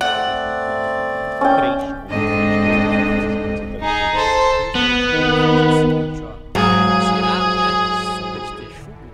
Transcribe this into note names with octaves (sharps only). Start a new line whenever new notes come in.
A3 C4 D5 F#5
C#4 G5
G#2 C4 D4 A4 D#5
D#4 G#4
A4 C5
B3
D#3
G#2 F#3 G#4 F5